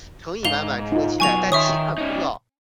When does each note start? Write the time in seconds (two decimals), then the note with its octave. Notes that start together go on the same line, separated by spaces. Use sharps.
0.45 G#2 F5 F7 G7
0.92 D#4 F4
1.20 B1 F#3 G#5 C#6 F7
1.52 D#3 C#5 E5 C6 C#6 D#6
1.98 C#4 D#4